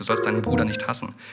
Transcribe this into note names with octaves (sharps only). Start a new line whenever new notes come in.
F4 F#4 G#4 A#4 C#5
F2 D#3 E3 A#3 B3 D#4
C5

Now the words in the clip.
Du sollst deinen Bruder nicht hassen.